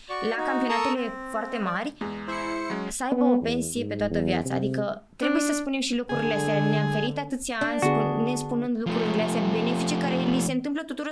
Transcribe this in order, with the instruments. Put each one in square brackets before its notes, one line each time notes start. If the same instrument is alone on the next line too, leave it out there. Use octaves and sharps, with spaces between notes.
[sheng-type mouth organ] F#4 D5 C#6
D#4 F#4
A4 A#4 A#5 C#6 D#6 E6
C4
D5
[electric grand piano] E2 [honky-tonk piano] G#3
[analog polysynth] E4 C#7 [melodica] C5
[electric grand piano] F#3 G#3 C#4
[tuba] B3
E2
G#2
E2
C3
[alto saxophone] D4
[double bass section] D3 [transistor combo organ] G#4
[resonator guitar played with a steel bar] D4
[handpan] D3 B3 G#4 [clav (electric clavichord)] F#4
[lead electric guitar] F3 A3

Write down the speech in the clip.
la campionatele foarte mari, să aibă o pensie pe toată viața. Adică trebuie să spunem și lucrurile astea. Ne-am ferit atâția ani spun, ne spunând lucrurile astea benefice care li se întâmplă tuturor